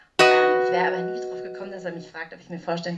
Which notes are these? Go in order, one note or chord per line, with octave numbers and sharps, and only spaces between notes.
F#4 B4 D#5